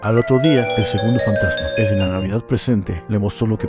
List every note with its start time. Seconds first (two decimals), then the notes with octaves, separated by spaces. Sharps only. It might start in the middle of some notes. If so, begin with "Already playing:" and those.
0.04 F6
0.17 E5
0.44 B4
0.57 G5
0.70 B4
0.81 G7
0.98 C#5
1.19 D#5
1.36 G6
1.57 C#5
1.77 D#7
2.00 F7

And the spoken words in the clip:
Al otro día, el segundo fantasma, el de la Navidad presente, le mostró lo que